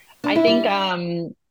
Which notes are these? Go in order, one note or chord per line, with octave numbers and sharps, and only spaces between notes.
D4
E4
G3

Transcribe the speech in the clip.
I think, um,